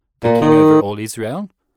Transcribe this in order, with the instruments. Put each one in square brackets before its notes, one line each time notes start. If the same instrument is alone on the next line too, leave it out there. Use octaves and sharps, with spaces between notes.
[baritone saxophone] A#2
D#3